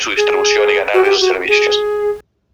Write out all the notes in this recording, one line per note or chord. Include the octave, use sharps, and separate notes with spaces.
G#4
F#4
G4
F#4
G#4